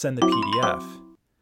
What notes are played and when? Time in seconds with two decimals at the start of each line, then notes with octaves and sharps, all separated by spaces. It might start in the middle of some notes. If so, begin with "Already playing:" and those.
0.22 F#3 C4 E4 D6
0.32 C6
0.43 B5
0.53 C6
0.63 F#3 C4 E4 D6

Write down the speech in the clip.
send the PDF,